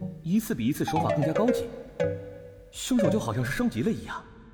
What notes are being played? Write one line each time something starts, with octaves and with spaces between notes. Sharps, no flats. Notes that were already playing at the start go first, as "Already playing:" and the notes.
Already playing: G#2 D#3 F#3
G5
G2 E3 F#5 G#5
D5 E5
C#5 D#5
B4 C#5
A#4 C5
G2 E3 B4 C#5
C#5
A2 F#3 C5 D5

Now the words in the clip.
一次比一次手法更加高级，凶手就好像是升级了一样，